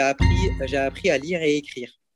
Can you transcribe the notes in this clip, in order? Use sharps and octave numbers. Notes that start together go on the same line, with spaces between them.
A1 F2 A#5 C7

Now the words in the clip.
appris, appris à lire et écrire.